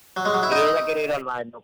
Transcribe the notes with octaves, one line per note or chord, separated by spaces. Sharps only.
F#3
G#3
F#3
E4
D#4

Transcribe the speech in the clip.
Y ella quiere ir al baño.